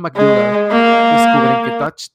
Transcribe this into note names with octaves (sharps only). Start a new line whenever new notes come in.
G#3
A#3